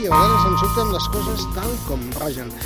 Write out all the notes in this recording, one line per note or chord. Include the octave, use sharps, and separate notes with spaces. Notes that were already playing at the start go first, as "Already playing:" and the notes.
A1 A#5 C6 D#6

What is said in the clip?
i a vegades em surten les coses tal com rogen.